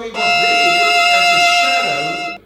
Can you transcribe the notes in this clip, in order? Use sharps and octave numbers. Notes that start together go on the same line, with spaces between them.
F5 E6